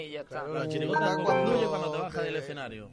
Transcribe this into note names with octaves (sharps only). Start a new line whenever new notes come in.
D#3
A#5 G6
C3 A4 C5 G5